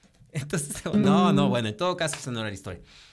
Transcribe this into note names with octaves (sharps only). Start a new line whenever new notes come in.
G#3
G3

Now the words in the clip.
Entonces, no, no, bueno, en todo caso, esa no era la historia.